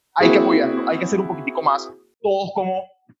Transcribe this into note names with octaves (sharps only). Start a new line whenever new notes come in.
A#3 C4 E4 F#4 G#4